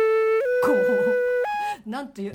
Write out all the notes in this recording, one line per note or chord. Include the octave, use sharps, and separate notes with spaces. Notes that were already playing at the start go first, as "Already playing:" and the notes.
Already playing: A4
C#5
B4
G#5